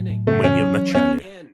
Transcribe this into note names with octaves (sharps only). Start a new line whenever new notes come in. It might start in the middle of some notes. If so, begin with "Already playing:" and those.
Already playing: A2 F#3
A2
C#3 A3
E3 C#4
F#3
F#3
B3 C#4